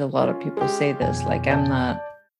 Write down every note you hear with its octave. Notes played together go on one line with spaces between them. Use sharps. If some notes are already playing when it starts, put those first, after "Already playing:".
C#4 F4
G#3 G4
F2 B2 D#3 G#5
D5 A5 G6